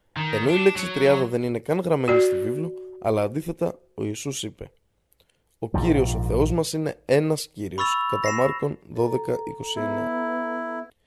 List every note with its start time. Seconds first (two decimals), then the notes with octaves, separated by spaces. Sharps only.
0.17 D#3
0.50 D4
0.76 F#3
1.07 F#3
2.08 F#4 D5
5.74 A#1 G#2 F3
7.78 B5 C#6 E6 A6 F7
8.24 A#6 C7 E7
8.95 A4 A#5
9.76 B3 E4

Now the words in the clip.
Ενώ η λέξη τριάδα δεν είναι καν γραμμένη στη βίβλο, αλλά αντίθετα ο Ιησούς είπε «Ο Κύριος ο Θεός μας είναι ένας Κύριος» κατά Μάρκον 12.29